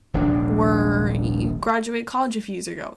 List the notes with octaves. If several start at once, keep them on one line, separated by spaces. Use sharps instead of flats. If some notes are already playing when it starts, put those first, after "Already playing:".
D#1 A#1 C3 D4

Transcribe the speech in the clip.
were you graduated college a few years ago.